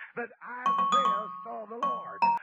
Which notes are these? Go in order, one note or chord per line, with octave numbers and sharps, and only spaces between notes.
C#6
C#6
D#6
C#6
C#6
A#5